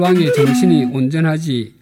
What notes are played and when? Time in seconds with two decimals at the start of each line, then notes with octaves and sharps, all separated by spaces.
0.05 F#4
0.15 G3
0.26 B4
0.36 A4
0.46 B3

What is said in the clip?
왕의 정신이 온전하지